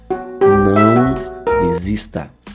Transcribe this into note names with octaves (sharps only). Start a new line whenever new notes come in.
F#4
G4
E5
F#4
A#4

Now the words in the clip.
não desista,